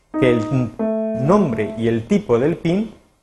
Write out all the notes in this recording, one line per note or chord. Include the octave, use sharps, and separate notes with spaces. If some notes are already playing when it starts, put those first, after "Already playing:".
D#4
A3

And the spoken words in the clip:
que el nombre y el tipo del pin,